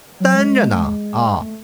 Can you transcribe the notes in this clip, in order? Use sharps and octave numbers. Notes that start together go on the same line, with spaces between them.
F#3
G#3
A3
G#3
A3